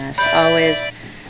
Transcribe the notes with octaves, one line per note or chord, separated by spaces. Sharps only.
D5 E5 B5 G6